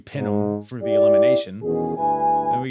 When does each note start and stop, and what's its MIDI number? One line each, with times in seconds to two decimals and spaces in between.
0.15 0.55 44
0.81 1.36 64
0.81 1.36 67
0.81 1.36 74
1.62 1.96 40
1.62 1.96 47
1.62 1.96 51
1.62 1.96 61
1.62 1.96 68
1.97 2.60 38
1.97 2.60 43
1.97 2.60 64
1.97 2.60 71
1.97 2.60 80